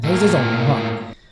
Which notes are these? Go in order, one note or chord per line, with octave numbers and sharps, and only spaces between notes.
A2 A#3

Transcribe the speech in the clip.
他是这种文化。